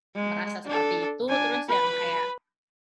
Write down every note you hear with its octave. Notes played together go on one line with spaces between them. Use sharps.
G#3
D4 A4
D4 G#5
B4 B5